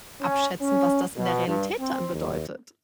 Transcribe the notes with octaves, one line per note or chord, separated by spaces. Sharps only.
C#4
C#4
B2
G2
C4
D#2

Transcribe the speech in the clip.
abschätzen, was das in der Realität dann bedeutet.